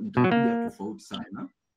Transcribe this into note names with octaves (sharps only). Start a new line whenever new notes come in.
B2
F#3
A#3